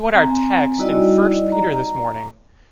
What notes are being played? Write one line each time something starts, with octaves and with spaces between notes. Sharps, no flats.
C4 G#5 A#5
G3 D#4 E4 F#4 D5 D#5
A#5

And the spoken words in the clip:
what our text in 1 Peter this morning